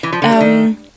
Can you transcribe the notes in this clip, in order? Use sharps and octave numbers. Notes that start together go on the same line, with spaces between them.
E3
F3
D3
G3
D#3